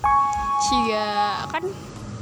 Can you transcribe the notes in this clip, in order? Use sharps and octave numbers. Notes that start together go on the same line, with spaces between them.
G#5 C#6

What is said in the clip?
Jika kan